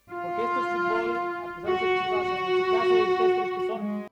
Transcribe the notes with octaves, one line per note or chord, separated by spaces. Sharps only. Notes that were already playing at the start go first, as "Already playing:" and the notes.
F4
F#4
F#4
G#3